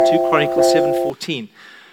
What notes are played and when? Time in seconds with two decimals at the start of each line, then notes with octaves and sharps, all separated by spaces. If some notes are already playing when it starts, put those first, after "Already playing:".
Already playing: F4 C5 E5 G5
0.56 F4 C5 E5 G5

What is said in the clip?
2 Chronicles 7:14.